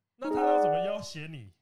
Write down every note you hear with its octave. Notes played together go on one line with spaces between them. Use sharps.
D#4
G#4
F#5
D5